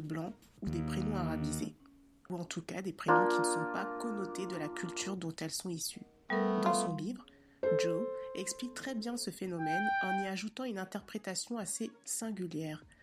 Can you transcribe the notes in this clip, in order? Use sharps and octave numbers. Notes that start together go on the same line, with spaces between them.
D#2
A#3 D4 F4
G3 A3 B3 A#4
F4
A4 C5
G5